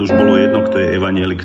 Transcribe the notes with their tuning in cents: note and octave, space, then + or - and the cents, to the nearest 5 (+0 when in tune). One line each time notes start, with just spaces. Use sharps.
A3 +30 C4 +35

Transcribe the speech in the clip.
už bolo jedno, kto je evanielik,